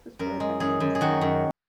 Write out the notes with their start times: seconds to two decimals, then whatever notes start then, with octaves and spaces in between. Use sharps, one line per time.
0.19 F#2 A#4
0.40 G#3
0.60 F#2 G#4
0.80 F#2
0.95 G#4
1.01 D#3 F#4
1.21 F#2